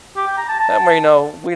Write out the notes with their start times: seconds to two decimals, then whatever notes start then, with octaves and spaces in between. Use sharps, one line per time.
0.16 G4
0.27 G5
0.38 A#5
0.49 A5
0.59 A5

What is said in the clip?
How many know we